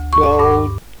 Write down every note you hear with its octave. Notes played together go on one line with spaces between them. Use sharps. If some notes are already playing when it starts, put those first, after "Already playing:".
Already playing: D2
G2 C#6
G2 D6